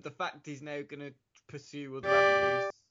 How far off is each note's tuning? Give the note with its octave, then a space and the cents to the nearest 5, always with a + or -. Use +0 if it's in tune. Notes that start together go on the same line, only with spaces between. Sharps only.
G4 +15 D5 +0